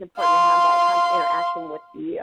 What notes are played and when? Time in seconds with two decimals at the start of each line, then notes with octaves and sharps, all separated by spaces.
0.18 F5 C6